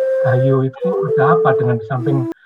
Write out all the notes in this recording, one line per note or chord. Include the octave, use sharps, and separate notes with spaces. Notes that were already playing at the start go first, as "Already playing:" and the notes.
Already playing: C5
B4
G4
A4
E4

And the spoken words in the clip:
Gayo itu ada apa dengan di samping